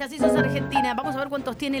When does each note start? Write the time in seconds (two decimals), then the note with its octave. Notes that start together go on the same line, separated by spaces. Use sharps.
0.19 B3 C4 G#4 D#5
0.37 F#1 G6
0.75 G#5
1.04 G5